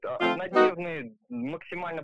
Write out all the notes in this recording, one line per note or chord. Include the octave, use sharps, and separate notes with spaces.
F3 A3 C4 F4
G3 B3 D#4 F#4